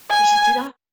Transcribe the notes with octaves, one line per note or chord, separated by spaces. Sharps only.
G#5